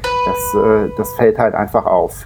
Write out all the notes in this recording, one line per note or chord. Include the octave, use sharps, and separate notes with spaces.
B4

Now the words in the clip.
das, äh, das fällt halt einfach auf.